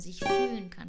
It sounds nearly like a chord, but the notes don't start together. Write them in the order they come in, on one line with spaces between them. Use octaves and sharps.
C#5 G5 G4